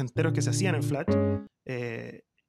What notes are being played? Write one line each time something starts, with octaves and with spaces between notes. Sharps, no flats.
A#2 D3
G2 G#3 C#4